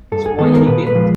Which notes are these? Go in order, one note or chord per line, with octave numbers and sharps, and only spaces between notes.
G2 A4
G#4
D#3 G#3 B3 A4
A#4
A#2 B4
B4
F3 G#3